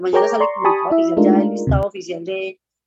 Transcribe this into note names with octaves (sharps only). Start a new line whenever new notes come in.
G#4 A#4 C#5 G5 A#5 D6
D5 A#5 C6 C#6
G4 G#5 A5 B5 C#6 D#6
E4 E5
G#3 A3 D4 D#4 F4 A#4
D2 C3